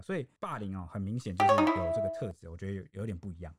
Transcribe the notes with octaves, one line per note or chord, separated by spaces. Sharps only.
G4
C#5
D#4
E4